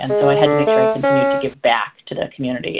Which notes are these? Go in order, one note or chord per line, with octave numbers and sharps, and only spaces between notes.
G#3
D3
A3
C#4